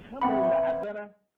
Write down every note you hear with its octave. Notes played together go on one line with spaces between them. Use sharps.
A2 C#3 E3 C4 F#5 B5
C5 G#5